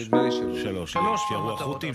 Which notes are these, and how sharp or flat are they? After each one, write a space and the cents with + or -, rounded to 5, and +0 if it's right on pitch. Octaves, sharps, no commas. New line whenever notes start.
B3 -25 D#4 +0 F#4 +0
G#5 +0 C6 +25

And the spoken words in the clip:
נדמה לי שלוש. שלוש, שלוש שירו החות'ים.